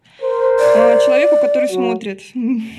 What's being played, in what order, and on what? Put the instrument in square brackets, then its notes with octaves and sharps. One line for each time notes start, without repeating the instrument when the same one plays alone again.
[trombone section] A#4 C5
[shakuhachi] D5
[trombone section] F#3 F#4